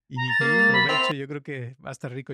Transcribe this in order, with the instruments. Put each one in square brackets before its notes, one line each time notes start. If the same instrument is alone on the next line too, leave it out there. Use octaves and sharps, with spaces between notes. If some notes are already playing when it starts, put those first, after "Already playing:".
[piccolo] A#5
A6
[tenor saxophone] A#3
[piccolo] B5
[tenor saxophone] C4 [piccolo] F7